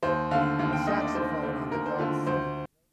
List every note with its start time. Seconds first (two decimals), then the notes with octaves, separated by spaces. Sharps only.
0.03 D#2 C5
0.31 D3 A3 F5
0.59 D#2 F5
0.73 G5
0.87 D3 A3 D#5
1.00 D5
1.15 D#2 C5
1.43 D3 A3 C5
1.71 D#2 A#4
1.86 C5
1.98 D3 A3 F4
2.27 D2 C5